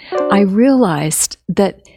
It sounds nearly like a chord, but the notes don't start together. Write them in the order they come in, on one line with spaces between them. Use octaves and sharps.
F#4 D5 C5 D4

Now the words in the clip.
I realized that